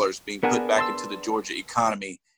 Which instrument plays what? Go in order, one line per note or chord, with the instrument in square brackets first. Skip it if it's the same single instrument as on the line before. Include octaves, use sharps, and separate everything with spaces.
[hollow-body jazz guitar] B3 D4 G#4 [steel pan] A#4 F#5
[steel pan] A5 C6 E6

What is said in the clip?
being put back into the Georgia economy